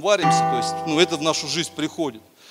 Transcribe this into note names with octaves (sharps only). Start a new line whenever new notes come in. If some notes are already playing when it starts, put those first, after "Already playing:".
F#2 E3 G4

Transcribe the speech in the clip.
варимся, то есть, ну, это в нашу жизнь приходит.